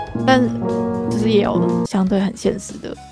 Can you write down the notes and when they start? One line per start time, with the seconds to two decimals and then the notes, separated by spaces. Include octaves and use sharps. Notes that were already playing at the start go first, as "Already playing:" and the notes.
Already playing: G#5
0.15 A#2
0.62 F#3 A#3
1.08 A#2
1.55 F3 A#3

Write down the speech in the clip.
但就是也有相对很现实的